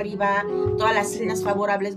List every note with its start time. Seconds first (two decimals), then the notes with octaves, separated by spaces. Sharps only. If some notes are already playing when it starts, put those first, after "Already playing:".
Already playing: D#2 D#3 F#3 G#4
0.43 G#4
0.50 F#4
0.58 G#4
1.24 G#2 D#3 F#3 F#4